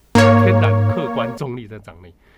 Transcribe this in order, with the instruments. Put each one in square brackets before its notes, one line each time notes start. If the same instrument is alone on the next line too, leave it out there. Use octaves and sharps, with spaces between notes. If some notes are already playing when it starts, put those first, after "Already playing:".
[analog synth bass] G#2 [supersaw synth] A#3 C#5